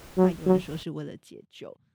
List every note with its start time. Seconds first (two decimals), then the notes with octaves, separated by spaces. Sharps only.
0.17 F#3
0.46 F#3